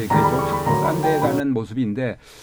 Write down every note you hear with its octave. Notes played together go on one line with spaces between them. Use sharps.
E2 D3 G3 A#5
B5
C#6
B5
D2 D3 F#3 A#3 A#5
B5
G5
B2 F#3 B5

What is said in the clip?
이렇게 좀 확산돼 가는 모습인데